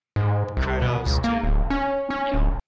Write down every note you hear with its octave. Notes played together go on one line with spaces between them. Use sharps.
G#2
C2
B2
C#2
A#3
D1
C#4
C#4
D1